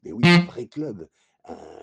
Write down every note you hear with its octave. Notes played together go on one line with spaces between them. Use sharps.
F3